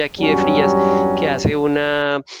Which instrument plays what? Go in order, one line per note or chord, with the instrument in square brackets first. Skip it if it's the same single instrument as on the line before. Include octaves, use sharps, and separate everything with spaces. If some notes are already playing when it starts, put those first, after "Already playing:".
[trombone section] E2 G2 F#3 G3 C#4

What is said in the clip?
aquí de Frías, que hace, una,